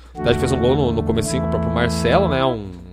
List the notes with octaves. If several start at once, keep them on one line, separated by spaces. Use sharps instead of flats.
E2 D3 A3 F#4
E2 E3 A3 E4